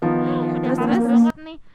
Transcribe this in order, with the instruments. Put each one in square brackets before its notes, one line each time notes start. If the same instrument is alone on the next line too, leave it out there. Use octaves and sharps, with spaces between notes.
[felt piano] D#3 F3 B3
[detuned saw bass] A#3